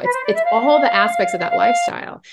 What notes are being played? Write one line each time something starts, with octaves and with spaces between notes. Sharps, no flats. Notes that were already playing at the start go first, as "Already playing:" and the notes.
B4
C5
D5
E5
F5
F5
F5
F5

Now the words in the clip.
It's it's all the aspects of that lifestyle.